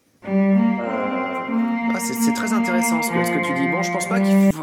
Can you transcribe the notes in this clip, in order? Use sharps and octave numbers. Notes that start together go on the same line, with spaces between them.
G3
A#3
C4
A#3
A#3
A#3
F3
F3
G3